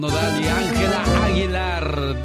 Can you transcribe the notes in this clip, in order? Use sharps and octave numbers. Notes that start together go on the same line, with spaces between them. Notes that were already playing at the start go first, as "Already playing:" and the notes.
G#3
A#3
A#3
G#3
C2 A#2 F3 A#3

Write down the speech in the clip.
Nodal y Ángela Aguilar.